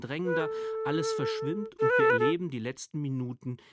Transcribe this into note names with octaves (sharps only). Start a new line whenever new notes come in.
B4
A4
A4
B4
A4
B4
A4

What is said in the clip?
drängender, alles verschwimmt und wir erleben die letzten Minuten